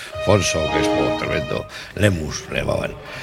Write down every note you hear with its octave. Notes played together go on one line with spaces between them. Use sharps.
D#5
A#3 D#4 G#4